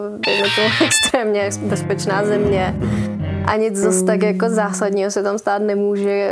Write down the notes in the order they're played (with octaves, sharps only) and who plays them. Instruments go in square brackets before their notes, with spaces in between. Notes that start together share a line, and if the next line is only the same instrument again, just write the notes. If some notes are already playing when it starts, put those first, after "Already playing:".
[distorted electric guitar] A5 A#5
C5 A#5
A#2
A5
[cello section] G#2
[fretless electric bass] D3 F3
[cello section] B2 E3 D4
[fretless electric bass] D2 G2 G#3
[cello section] G#2 F3
[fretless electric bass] F#1 D#3 [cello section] F#2 G3
[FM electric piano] F#3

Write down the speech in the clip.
dejme tomu, extrémně bezpečná země. Mm-hmm. A nic zase tak jako zásadního se tam stát nemůže.